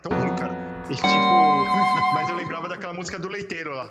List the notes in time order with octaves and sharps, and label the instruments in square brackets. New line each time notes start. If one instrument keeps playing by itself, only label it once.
[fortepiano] F2 F#3 B3
[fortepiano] G3 A#3 C#4 [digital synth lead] F#5 [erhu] C6